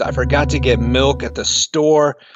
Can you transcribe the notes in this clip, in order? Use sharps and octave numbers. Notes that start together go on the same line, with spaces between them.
D2 C3 B3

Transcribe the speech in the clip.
I forgot to get milk at the store.